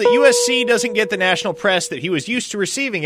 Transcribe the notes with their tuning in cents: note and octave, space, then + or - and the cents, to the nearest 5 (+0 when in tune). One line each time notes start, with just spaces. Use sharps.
B4 -35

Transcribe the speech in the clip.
that USC doesn't get the national press that he was used to receiving